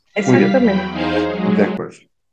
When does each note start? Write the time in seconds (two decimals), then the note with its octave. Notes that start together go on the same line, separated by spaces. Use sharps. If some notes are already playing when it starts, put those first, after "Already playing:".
0.11 G3 F5 B6
0.57 E2 F#3 G5 B5
0.88 E2 D#4 G#4 C5 F5
1.26 F#3 G#3